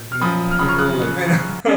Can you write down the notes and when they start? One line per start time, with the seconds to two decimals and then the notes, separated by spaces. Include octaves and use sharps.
0.12 F6
0.21 F#2 F3 B5 D#6
0.51 F6
0.59 F#2 C#3 F3 B5 D#6
0.68 C#6 F6
0.78 D#6 F#6